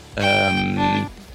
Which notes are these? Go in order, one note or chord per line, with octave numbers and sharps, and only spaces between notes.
G5
D4